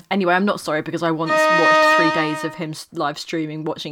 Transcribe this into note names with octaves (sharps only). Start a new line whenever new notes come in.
D#4 D#5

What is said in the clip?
Anyway, I'm not sorry because I once watched three days of him live streaming watching